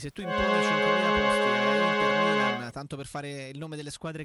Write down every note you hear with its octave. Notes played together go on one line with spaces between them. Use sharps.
G#3 C5 C#5 F#5